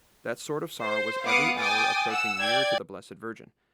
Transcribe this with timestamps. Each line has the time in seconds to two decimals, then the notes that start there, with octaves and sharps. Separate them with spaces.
0.83 C5
1.25 B3 F5 F#5 D6 D#6 C#7
1.58 G5 G#5 D6 D#6 A6
2.08 F#5 E6
2.40 D5 G5 G#6